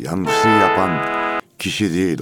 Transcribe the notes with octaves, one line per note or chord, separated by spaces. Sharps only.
G#3 B3 E4 A4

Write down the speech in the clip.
Yanlışlığı yapan kişi değil.